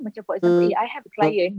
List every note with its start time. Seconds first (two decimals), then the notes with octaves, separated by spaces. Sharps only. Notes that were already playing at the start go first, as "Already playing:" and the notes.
0.42 F3
1.21 D#3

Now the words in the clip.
Macam for example eh I have a client.